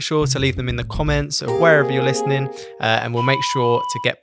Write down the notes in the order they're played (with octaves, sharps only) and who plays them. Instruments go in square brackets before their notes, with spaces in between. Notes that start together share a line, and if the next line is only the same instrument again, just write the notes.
[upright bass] C3
F2
C#4
C#2
A2
D1
A#1
[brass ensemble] A#3 C4 G#4 [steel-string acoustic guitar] G4 F5 [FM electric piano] A#4
[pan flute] B5